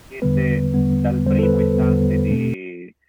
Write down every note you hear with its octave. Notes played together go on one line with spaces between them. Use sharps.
E2 D3 G3 B3 B4
E2 D3 G3 B3
E2 D3 G3 B3 C5
A4
B4
A4
E2 D3 G3 B3
B2 A3 C4